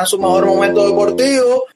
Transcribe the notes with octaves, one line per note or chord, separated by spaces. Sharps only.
F2